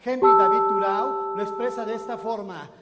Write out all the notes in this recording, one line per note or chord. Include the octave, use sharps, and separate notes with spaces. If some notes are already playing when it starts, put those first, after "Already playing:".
G4 A5 E6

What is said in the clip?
Henry David Thoreau lo expresa de esta forma.